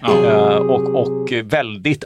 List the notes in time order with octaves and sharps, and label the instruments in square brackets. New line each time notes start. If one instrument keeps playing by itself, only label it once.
[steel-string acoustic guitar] C3 F#3 G#4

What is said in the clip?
ja, ja. Uh, och, och väldigt